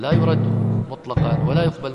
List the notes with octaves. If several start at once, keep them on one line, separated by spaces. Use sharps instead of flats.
A2 C#3 F3
D#1 D3 E3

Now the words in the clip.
لا يرد مطلقا ولا يقبل